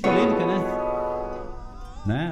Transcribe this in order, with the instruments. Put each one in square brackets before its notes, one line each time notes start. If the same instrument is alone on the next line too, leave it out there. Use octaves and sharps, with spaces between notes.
[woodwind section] B2 [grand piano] B3 E4 G#4 [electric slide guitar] F4 A4 A5 [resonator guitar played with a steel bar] C#5